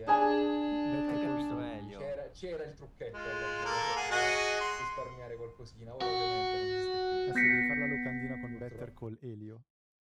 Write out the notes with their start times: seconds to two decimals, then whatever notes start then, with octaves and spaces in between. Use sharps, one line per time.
0.08 D4 G#4 G#5
3.13 G#3 F4
3.65 A#3 A4 A#4
3.96 G#4 F#5
4.11 F#4 G#4 D#5
4.61 C6
6.01 F#4
7.35 B3 G6 A#6 B6 C#7